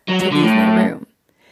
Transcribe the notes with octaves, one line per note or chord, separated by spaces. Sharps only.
F#3
F#3
D3
A2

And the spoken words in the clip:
to leave my room.